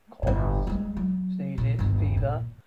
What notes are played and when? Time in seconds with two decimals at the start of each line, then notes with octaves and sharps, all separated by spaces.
0.23 G1 A2
0.67 G3 G#3
0.97 F#3
1.58 A#2
1.79 G1 D#2
2.17 A#2